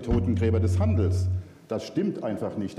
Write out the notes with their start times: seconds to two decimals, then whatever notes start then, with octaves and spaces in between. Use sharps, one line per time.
0.11 F#2 A#3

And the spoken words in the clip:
Totengräber des Handels. Das stimmt einfach nicht.